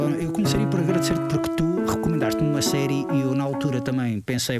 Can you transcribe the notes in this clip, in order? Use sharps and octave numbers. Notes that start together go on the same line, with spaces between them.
E3
C#3
E4
E4
A3
E4
F#3
C#4
C#4